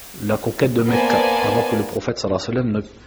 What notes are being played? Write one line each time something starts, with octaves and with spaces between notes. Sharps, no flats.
A#3 B3 C5 D5 G#5 A5